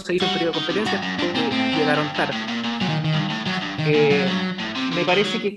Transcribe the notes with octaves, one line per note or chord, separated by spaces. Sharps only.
G3 F#4
D#3
C3
A2
G2 F#4
F#2
G2 D4
A#2 C4
A2 C4
F#2
G2
G2
A2
A#2
A#2
A#2 F#3
D#3
D#3
G2
A2
F#2 F#3
G2
D#3
A#2
A#2 F#3
G2
A2
C3
D3
D#3
F#3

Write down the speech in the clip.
se hizo en periodo de competencia, porque llegaron tarde. Eh, me parece que